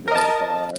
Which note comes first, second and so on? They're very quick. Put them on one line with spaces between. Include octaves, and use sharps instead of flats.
A#4 D#5 A5